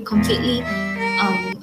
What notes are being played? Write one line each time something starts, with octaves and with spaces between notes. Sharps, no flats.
E2 A#2
G3 E5
A#4